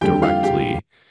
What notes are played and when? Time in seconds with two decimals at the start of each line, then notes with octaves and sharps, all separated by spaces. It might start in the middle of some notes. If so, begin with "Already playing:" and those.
0.01 F2 D3 G3 G4 G5
0.22 F4 F5
0.43 G4 G5